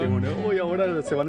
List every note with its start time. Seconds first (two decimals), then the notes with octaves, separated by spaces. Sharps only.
0.01 G2
0.25 C3
0.38 F#3
0.68 A#3
0.83 B3
1.07 C#5